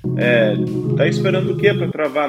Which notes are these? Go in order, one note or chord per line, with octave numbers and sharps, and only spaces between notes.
C3 F3 G#3 D#4 F#4
C3 D#3 G#3 F4 G#4
C3 F#3